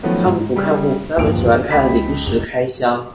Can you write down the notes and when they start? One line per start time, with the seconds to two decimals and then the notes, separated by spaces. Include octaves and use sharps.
0.03 D#3 F3 F#3 A3 B3 C#4
0.26 G#2
0.56 C#3 G3
1.17 D1 G1 D#2 F3 D7 F7
1.71 C#2 G5 B5 D6 B6
2.26 F1